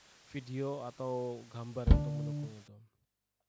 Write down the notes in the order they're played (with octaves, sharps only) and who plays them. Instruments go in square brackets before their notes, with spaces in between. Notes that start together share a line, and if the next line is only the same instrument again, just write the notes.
[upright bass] D3 D4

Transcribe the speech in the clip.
video atau gambar untuk mendukung itu.